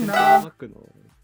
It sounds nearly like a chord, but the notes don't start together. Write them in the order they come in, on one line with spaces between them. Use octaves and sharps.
E5 F#5 G4